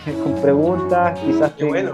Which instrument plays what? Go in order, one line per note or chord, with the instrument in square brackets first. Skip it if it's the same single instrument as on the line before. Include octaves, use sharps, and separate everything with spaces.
[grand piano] C#4 [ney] E4
[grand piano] F#2
E3
[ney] E4
[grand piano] F#2 [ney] F#4
[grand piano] C#4
F#2
[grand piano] G#3 [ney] E4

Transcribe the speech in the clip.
con preguntas, quizás